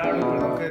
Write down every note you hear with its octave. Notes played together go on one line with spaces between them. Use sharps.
E2 D4
C#4
B2 B3
C#4
A3 D4